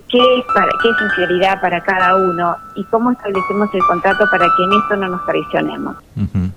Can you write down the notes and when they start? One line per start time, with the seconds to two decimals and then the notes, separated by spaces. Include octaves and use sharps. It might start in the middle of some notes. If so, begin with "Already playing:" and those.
0.19 D6
0.49 E6
0.80 F#6
0.98 A6
1.10 G6
2.00 E6
3.35 C#6
3.80 D6
4.11 F#6
4.40 E6
4.71 D6